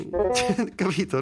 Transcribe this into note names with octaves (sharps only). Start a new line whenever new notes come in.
F3
G#3
F#3
B3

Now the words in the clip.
capito?